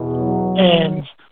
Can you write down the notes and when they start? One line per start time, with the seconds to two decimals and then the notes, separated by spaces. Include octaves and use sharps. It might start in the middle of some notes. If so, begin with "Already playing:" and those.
Already playing: E2 B2
0.18 F#3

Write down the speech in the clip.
And